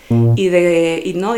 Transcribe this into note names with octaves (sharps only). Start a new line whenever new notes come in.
A#2